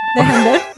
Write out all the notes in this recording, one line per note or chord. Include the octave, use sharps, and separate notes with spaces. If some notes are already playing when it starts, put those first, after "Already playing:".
Already playing: A5
G4 C5 E5 G#5